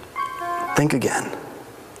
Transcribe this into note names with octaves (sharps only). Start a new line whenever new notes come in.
C6 C#6 G6
F4
C#4 F#5